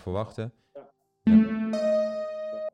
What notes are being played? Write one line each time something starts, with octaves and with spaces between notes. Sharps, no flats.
A3
D#5